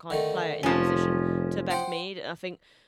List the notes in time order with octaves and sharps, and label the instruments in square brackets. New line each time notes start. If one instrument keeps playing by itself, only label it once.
[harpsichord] D3 D#3 A3
[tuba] F1 [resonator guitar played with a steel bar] F3 C#4
[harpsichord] C5 F#5 G5